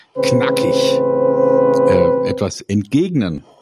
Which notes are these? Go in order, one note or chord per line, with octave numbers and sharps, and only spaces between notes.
A1 C#3 C4 B4 C5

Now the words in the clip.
knackig äh, etwas entgegnen.